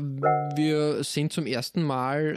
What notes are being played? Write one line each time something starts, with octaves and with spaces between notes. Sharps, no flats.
F#4 A#4 C5 D#5 F#5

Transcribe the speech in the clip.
wir sehen zum ersten Mal